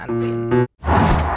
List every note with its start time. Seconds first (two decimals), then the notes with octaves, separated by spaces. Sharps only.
0.08 A#2
0.51 B2